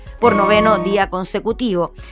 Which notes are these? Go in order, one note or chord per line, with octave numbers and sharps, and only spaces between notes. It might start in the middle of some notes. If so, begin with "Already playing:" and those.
G2 F3 D#4 C#6